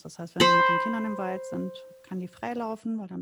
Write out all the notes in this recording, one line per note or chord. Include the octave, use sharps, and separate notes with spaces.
C5 B5